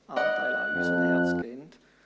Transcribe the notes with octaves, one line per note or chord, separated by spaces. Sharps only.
D5 D#5 F#5 F#6
F2